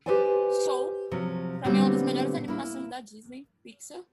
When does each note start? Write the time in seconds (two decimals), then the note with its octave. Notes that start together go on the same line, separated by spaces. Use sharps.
0.06 G4 A4 B4 C5 D5 G#5
1.11 C3 F3 F#3
1.65 A#2 D3 F#3 G3 B3 C4
2.48 A#3 E4